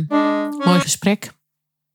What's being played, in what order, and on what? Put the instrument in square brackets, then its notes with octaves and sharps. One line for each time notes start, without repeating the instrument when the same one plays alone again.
[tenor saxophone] G#3 [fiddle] D4
[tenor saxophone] C#4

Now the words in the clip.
mooi gesprek.